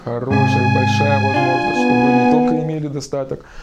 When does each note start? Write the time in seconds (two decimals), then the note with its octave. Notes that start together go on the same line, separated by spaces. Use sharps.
0.31 G#2 C3 G#5
1.34 D4 F4
1.76 B3